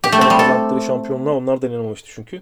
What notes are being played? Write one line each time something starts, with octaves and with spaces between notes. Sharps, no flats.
G4
A3
C4
G3
A4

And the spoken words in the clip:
O sene kazandıkları şampiyonluğa onlar da inanamamıştı çünkü.